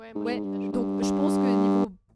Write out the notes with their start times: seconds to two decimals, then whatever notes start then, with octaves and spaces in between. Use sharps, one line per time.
0.15 G#2
0.44 G2
0.72 G2
1.01 G2